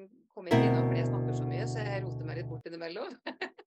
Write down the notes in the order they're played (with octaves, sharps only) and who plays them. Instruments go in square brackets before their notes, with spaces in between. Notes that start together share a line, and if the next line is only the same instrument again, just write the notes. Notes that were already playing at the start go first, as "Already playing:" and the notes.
[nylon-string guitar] D2 B2 C4 E4 A#4 E5